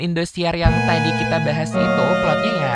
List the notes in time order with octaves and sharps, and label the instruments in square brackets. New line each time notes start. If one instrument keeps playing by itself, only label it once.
[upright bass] A#2 [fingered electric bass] A3 [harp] A#4 F5 F#5 [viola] B4 G#5
[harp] D#2 F#3 [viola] D#5 F5